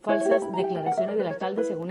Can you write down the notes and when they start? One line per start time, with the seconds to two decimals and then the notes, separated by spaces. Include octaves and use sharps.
0.09 E4 C#5
0.21 C#5
0.25 G4
0.31 C#5
0.42 E4 B5
0.54 A#5
0.58 G4
0.64 G5
0.75 A#4 G5
0.86 F#5
0.92 A#4
0.97 E5
1.08 A#4 D5
1.19 B4
1.25 A#4
1.30 C#5
1.41 B4 C#5
1.57 E4 B4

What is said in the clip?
falsas declaraciones del alcalde, según